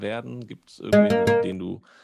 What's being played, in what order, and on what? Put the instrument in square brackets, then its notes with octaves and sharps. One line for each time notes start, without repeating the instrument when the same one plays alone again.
[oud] G#3
A#3
A#3